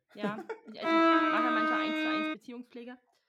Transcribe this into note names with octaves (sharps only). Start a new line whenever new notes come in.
E4
D#4